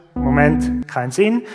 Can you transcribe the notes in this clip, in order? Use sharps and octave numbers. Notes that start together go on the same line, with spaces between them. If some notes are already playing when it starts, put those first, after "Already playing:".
C2 B3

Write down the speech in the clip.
Momenten keinen Sinn.